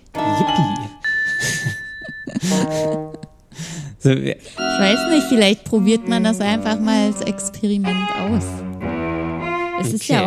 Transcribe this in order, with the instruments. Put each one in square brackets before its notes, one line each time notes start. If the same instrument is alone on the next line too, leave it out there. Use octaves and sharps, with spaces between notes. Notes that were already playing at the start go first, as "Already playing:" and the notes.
[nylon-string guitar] D#3 E5 [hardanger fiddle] D4
[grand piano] G#5 F#7
[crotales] A6
[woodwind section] D#3
[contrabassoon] F1 [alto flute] F#4 [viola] E5 F#5 [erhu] F6
[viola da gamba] A#3
F#3
G2
C4
G3
[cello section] G#4
F#2
E2
F4